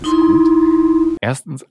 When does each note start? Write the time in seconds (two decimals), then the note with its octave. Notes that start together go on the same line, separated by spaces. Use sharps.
0.04 D#4 E4 C6